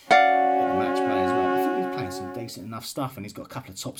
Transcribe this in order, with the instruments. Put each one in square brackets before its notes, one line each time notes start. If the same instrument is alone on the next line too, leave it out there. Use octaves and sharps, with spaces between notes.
[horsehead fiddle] C#4 F#4 [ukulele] D5 F5 F#5